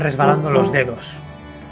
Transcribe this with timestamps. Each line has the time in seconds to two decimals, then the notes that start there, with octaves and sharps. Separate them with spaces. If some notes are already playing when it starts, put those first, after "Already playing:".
0.21 F3 G3
0.51 F3 G3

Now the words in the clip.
resbalando los dedos